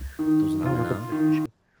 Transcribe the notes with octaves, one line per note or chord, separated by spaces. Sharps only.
D#3
F4
D#3